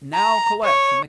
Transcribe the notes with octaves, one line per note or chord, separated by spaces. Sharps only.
A#5
C#5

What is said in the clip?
now collects from the